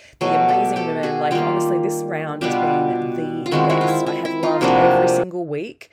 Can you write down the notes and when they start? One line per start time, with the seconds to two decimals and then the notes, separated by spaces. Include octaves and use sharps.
0.21 B2 F#3 A3 F#4 G#4
0.48 G4 A4
0.76 G4 A4
1.03 F#4 G#4
1.31 D#3 G3 A#3 F4 G4
2.41 B2 G3 B3 D4 F4 G4
3.46 F4
3.51 D#3 G#3 C4 E4 F#4
3.70 E4 F#4
3.81 F4
3.88 E4
4.06 E4
4.25 E4
4.43 D#4 F4
4.61 C3 F3 A#3 D4 E4 F#4